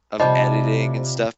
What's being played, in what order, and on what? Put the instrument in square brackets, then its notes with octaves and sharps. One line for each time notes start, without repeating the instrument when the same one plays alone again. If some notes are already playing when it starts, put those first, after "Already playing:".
[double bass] C3 [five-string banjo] F3 G3 [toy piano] D#5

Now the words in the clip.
of editing and stuff